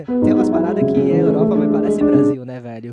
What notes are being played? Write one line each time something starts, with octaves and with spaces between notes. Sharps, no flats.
B3
G#2
F#3
E4
G#3
C#3
C#3
E3
A3
A3
D4
G#3
G#3
D4
C#3